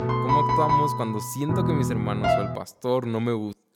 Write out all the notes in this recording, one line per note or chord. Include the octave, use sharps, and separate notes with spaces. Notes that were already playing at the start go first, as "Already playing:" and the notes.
Already playing: B2 A3
C6
B5
B5
B5
E2 B2 G#3
F5
E5